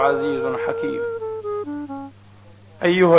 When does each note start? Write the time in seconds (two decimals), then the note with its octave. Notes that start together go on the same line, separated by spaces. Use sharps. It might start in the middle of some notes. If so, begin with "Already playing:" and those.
Already playing: A#4
1.20 A4
1.43 G#4
1.65 D4
1.88 C#4